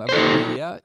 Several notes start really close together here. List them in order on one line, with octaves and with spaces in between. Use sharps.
C5 A4 D#4